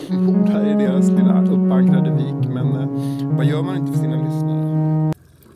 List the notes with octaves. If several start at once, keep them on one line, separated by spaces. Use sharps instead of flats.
F#3
G#3
G#3
F#3
G#3
F#3
F#3
D#3
C#3
B2
D#3
C#3
C#3
C#3
D#3
C#3
D#3
D#3